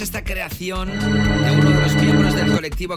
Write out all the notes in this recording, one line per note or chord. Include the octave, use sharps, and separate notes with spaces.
G#2 D3 F#6 B6